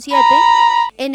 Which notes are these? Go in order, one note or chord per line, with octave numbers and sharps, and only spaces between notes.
A#5 B5